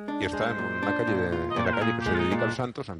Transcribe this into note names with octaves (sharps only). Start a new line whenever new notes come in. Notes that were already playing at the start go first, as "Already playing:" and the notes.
Already playing: G#3
D4
G#3 C5
A#2
D4
A#2
F4
D#5
A#2 D5
C5
A#4
A#2 G#4
G4
G#3
F4
D#4
A#2
D4